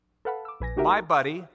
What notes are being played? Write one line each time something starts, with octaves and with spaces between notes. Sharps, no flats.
A4 B4 F5 F#5 A5 B5
D6 E6
A#1 B4 G#5 A#6
A3 D#4 F#4 G4 A#4 E5
A#5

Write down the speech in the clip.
my buddy,